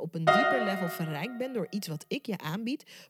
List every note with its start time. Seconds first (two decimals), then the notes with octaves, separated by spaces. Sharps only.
0.27 F#4 D#5 F5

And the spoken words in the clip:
op een dieper level verrijkt bent door iets wat ik je aanbied,